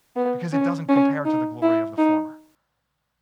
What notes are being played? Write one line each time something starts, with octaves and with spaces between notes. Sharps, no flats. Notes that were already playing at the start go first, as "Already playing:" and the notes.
B3
C#4
C#4
D#4
E4
D#4